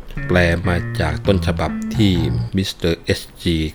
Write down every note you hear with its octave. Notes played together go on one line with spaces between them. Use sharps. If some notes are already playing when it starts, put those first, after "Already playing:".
C#3
A#2
E2
A3
B1
A#1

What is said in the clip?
แปลมาจากต้นฉบับที่มิสเตอร์เอชจี